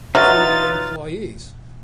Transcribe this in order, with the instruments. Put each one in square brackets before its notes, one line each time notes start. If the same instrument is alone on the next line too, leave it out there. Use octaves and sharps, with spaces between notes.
[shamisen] F#3 [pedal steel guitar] D#4 F4 [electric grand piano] B4 E5 F6 [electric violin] A6